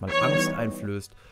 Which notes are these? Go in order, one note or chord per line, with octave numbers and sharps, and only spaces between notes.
E3 G3 B3 D#4 C#5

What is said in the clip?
mal Angst einflößt,